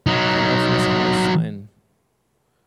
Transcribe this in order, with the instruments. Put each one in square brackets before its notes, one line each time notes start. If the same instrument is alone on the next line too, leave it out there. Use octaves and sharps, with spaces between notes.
[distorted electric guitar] F#3 D#4